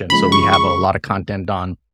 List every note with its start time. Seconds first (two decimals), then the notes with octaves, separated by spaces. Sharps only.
0.10 C#3 F3 G#3 B5
0.32 C#6
0.53 C#6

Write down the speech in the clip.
And so we have a lot of content on